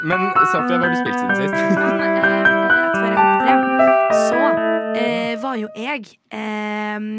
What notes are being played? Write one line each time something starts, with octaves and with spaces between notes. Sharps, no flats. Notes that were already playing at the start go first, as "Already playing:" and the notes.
Already playing: F#6
F#4
F#4 E6
B3
B3 G6
B3
G3 G6
E4
G3 F#6
E4
G3 G6
E4 G6
E4 F#6
G3
G4 A5
C4
G5
G4
E5
G4
A3 D#5
E4
A3